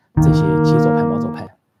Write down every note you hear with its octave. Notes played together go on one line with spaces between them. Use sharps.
D#3 A#3